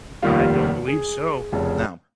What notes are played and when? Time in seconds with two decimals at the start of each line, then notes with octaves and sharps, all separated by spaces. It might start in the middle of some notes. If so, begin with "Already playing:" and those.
0.22 F1 D#2 D#3 G3 F4
0.88 G#4
1.52 F1 F2 C#3